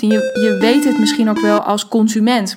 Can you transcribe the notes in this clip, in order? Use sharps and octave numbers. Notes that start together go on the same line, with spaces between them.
C5
B4
D4
E4